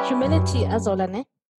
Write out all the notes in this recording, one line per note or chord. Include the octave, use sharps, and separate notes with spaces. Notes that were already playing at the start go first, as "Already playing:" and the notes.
Already playing: G3 C#4 E4 G4 B4
F#2